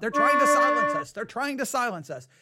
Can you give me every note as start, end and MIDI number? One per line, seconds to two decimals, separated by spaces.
0.13 0.99 62
0.13 0.99 74
0.13 0.99 85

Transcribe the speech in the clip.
They're trying to silence us. They're trying to silence us.